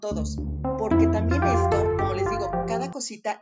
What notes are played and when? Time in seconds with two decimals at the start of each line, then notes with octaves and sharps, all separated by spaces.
0.11 D2
0.38 D2
0.64 C4
0.91 F2 E4
1.18 F2
1.31 F4
1.42 F2 G4
1.54 F4
1.72 G1 A4
1.99 G2 G4
2.25 G1 F4
2.53 F3 G4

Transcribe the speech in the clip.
todos porque también esto, como les digo, cada cosita